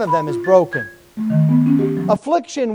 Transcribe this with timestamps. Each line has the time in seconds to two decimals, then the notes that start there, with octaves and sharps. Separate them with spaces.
0.07 B5
0.27 F4
0.44 A6
0.73 G#6
1.17 A3
1.30 D#3
1.49 B3
1.66 C#4
1.79 G4
1.97 F#3